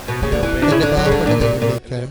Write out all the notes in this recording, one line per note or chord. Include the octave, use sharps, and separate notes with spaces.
B2
C#3 A#3
D3 A#3
E3 A#3
B3
D4
C#3 E4
D3 D4
F#3 C#4
C#3
D3 C#4
A#2 D4
A#2 C#4
A#2